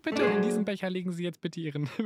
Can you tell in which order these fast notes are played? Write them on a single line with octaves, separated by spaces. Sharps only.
A3 D4 G#4 C5 F#3